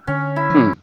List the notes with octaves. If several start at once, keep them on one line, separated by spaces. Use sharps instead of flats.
D3 C#4
E4
F3